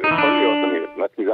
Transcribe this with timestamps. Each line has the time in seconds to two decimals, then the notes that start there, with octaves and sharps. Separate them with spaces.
0.04 D#4
0.11 E3
0.18 D4